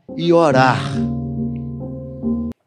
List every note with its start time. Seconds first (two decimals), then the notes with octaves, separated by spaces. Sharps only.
0.09 C4
0.52 C#3
0.94 D#2
1.37 D#2
1.80 C4
2.23 D#2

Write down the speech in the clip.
e orar.